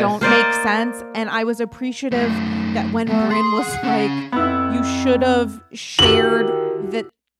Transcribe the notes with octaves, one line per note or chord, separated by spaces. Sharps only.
A#3 C5 D5 D#5
F#2 A3
D2 A3 B3
G#4 C6
F#5
C#4 G#4
F2 B3 E4
D3 D#3 E4 F#4 G4 F#7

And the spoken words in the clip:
don't make sense. And I was appreciative that when Brynn was like, you should have shared that